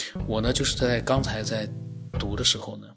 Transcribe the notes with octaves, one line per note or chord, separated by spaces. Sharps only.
G1 F#3
D#1 G#1 D3
A1
B1 G2 F3 G#3
A2 C3 E3
E1 B1 F2 E3